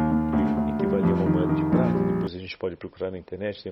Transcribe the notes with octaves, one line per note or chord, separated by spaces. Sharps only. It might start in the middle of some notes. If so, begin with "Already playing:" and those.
Already playing: D#2 D#3
D#2
D2
D2
G3
F2
D#3
D#3
A#1
G3